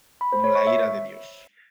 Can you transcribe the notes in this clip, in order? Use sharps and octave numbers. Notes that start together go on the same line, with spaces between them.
B5
C5
C#5
C#6
E5